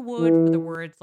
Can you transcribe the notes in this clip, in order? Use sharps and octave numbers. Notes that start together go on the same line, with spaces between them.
E3